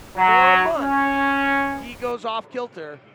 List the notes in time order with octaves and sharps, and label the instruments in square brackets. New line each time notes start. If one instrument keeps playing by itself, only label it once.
[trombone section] F#3
C#4